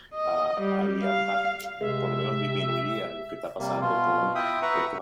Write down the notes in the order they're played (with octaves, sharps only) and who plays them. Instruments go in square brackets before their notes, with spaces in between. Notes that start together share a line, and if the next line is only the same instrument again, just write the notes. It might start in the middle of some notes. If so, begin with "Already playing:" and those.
[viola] D#5
G3
F5
[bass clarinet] C3 [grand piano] G#3 [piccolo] E5
[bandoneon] C3 G3 A#3
B2 F4
E4 E5 G5 D#6
B4 E5 F#5 A#5 C#6